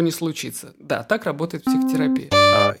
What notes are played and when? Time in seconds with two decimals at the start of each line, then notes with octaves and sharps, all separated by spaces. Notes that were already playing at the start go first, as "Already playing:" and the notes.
1.67 C4
2.32 G2 D5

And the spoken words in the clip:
не случится. Да, так работает психотерапия. А,